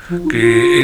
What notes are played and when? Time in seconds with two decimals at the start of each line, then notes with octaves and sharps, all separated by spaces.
0.09 F3
0.24 D#4
0.39 F4